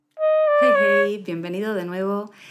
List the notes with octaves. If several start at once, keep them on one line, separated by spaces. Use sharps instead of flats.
D#5
D5
C#5